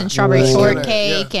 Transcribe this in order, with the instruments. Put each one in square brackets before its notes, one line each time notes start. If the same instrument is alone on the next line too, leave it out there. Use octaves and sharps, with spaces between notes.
[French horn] C3